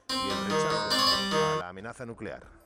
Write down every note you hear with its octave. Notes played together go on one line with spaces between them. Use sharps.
C4
G3
D#3
G#2
C4 D5
C#5
G3 D5
D#3